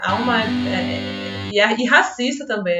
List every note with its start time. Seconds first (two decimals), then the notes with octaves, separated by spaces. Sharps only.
0.09 G2
0.26 F#2
0.42 G2 B3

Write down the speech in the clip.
Há uma é, e, é, e racista também.